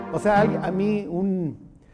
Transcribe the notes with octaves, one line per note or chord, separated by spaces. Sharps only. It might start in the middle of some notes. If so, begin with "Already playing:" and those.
Already playing: G2 G3 A#3 F4
D#2 D#3 G3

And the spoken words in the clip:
O sea, a mí un,